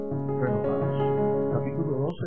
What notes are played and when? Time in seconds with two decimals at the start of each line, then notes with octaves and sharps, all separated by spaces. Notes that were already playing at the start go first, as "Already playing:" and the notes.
Already playing: G#3 C#4 G#4
0.11 C#3
0.28 G#4
0.47 G#3
0.64 C#4
0.81 C#3
1.00 G#4
1.17 G#3
1.34 C#4
1.51 C#3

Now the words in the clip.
Renovados. Capítulo 12